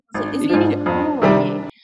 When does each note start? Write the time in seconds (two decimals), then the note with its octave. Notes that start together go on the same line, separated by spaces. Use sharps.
0.13 G#1 D4
0.50 G#2 F3
0.86 F2
1.22 C3 D#3 G3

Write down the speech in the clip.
pues, es bien incómodo, oye.